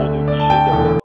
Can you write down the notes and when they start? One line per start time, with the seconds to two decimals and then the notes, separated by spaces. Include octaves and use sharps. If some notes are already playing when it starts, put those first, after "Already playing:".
Already playing: D2 D3 A3 D4 E5
0.28 D5
0.40 A5
0.50 G5
0.71 E1 E2 D3 A3